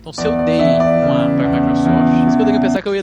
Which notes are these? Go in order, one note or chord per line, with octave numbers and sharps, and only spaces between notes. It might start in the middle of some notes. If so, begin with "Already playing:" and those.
E2 D5
D5
E3 E5
D5
C#3
E2
E2
E3